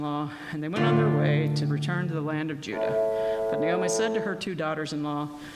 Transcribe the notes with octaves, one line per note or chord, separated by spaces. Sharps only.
A2 D3 F4
A2 E5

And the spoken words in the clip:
law, and they went on their way to return to the land of Judah. But Naomi said to her two daughters in law,